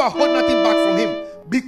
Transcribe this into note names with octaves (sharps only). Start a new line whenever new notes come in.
E4 D5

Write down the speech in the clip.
are holding nothing back from Him. Be-